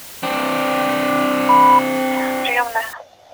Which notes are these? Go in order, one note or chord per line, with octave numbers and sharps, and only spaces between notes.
C4 D4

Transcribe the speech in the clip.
Приемная.